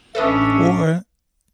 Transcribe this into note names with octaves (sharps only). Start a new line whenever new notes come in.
A1 C#4 D4 A4 B4 D#5 E5